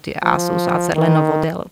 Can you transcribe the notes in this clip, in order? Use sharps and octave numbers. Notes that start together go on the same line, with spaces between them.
F3
D#3